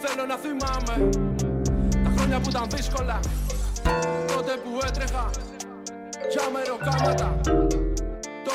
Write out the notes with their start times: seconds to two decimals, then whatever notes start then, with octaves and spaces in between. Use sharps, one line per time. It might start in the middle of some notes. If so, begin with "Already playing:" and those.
0.96 C#3 G3
1.26 C2
3.85 E2 F4 B4 A5
6.20 A4 C5 C#5
6.80 D#2 D3 F#6
6.99 F#4 D5 E5 F5 G5
7.46 D#4 E4 G4 A#4 D#5 F5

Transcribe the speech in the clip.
θέλω να θυμάμαι Τα χρόνια που ήταν δύσκολα. Τότε που έτρεχα Για μεροκάματα Το